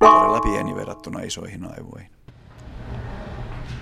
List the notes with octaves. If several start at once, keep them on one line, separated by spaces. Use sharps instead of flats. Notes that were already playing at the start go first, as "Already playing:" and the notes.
D#4 A4 E5 G#5 C6 C#6